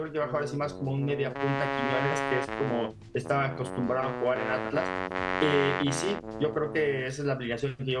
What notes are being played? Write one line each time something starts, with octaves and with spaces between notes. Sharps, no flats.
B2
F#2
B2
C#3
A2
E2
F#2
B2
A2
F#2
F#2
E2
A2
A2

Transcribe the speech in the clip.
creo que va a jugar así más como un media punta Quiñones, que es como estaba acostumbrado a jugar en Atlas. Eh, y sí, yo creo que esa es la obligación que yo